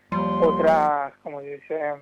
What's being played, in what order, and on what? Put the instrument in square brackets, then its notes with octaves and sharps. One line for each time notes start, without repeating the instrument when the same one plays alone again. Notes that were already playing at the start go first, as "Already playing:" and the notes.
[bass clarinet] D#2 [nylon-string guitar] F3 [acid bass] G3 [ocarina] C6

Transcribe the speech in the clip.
otras, como dice,